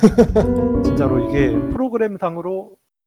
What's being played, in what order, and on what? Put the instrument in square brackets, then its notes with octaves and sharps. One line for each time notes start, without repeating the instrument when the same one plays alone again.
[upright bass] F#2
E2
F#2
[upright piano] A#3
[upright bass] F#2 [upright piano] B3
[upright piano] A#3
[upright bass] G2 [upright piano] C#4
[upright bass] C#3 [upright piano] C#4
[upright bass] B2 [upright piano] D4
[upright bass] A#2 [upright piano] E4
[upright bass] B2 [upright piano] D4
[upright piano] C#4